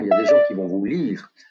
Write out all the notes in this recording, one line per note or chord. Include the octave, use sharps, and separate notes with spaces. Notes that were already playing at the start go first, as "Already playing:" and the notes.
E5
D5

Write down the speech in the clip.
Il y a des gens qui vont vous lire,